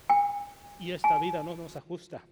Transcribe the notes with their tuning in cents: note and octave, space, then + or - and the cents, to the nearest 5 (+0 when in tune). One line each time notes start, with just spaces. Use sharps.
G#5 -35
G#5 +35